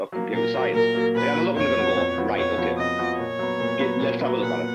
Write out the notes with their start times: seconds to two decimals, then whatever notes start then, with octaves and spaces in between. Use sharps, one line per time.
0.12 F#3 A#3
0.33 A#2 A#4
0.54 F#3 A#3
0.74 A#2 A#4
0.95 F#3 A#3
1.15 A#2 B4
1.35 F#3 A#3
1.56 F2 C#5
1.77 F3 B3 F#4
1.97 F2
2.17 F3 B3 F#4
2.37 F2 C#5
2.58 F3 B3 F#4
2.78 F2 D#5
2.99 F3 B3 F#4
3.19 A#2 C#5
3.39 F#3 B3
3.60 A#2
3.80 F#3 B3
4.00 A#2
4.21 F#3 B3
4.42 A#2 F#5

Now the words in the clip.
Or computer science. They're to look and they're to go, right, okay, get, let's have a look at it.